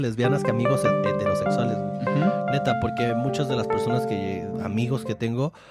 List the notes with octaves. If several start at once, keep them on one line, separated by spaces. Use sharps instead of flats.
D3 G3 G4
C5
D5
D3 G3 D5
C5
D5
D3 G3 F5
D3 G3 C5
F5
D5
F5
C3 A3 F5
F5
D5
C3 A3 G4
A4
A4
C3 A3 F5
C3 A3
C5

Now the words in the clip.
lesbianas que amigos he- heterosexuales, güey. Neta, porque muchas de las personas que, amigos que tengo,